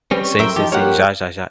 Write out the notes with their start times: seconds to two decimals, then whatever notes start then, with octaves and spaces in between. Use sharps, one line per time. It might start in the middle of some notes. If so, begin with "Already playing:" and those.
0.11 G3 C4 C#4 B4
0.23 C#6
0.39 F#2 A#4 C5 E5 G5
0.56 F3 D#4 G4
0.72 A#3 G4 C#5 F#5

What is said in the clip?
Sim, sim, sim, já, já, já.